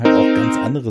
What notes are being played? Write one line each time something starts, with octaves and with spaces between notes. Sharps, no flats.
C4 D#4 A#4